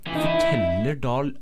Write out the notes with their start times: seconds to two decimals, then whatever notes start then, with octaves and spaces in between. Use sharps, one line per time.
0.07 E3
0.15 D#4
0.23 E4